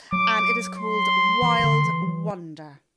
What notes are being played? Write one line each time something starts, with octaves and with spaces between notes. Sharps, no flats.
F#3 D6
C6
E3
E3
D3
E3
F#3
E3